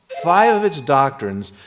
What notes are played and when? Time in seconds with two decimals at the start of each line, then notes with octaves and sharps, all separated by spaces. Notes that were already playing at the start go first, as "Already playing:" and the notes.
0.10 C5
0.15 F5
0.21 A4
0.26 G#5